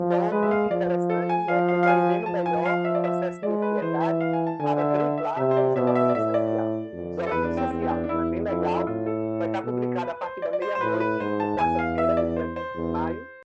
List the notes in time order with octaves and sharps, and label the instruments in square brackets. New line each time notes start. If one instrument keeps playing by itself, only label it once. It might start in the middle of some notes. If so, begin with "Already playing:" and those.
Already playing: [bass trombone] F3
[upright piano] D5
[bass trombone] G#3 [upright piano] B4
[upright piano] E5
F5
[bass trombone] F3 [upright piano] D5
[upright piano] A4
G#5
[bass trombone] F3 [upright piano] F5
[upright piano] F5
F5
G#5
[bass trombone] F3 [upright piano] A5
[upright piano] G#5
[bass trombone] F3 [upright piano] F5
[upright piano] E5
D5
E5
[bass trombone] G#3 [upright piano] D5
[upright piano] B4
[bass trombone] E3 [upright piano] C5
[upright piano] E5
F5
G#5
A5
[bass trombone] D3 [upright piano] G#5
[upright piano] E5
D5
E5
E5
[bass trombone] C3 [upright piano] E5
[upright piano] C5
D5
[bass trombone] B2 [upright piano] E5
[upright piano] D5
E5
D5
[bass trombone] A2 [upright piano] E5
[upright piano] D5
[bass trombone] F2
[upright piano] A4
[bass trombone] E2 [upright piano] B4
[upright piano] D4
C4
[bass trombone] E2 [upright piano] C4
[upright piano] C4
D4
D4
[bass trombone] E2 [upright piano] E4
[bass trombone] F2 [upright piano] E4
[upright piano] D4
E4
[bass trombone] A2 [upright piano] F4
[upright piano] A4
[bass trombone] B2
[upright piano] B4
C5
D5
D5
C5
C5
[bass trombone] A2 [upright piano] B4
[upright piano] B4
[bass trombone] G#2 [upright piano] C5
[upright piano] A5
[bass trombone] E2 [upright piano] G#5
[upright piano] F5
E5
D5
C5
C5
[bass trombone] E2